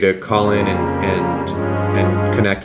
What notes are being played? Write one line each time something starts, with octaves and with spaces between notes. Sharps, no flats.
F2 C#3 G3 A#3
G2 F3 G#3 C#4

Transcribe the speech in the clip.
to call in and, and and connect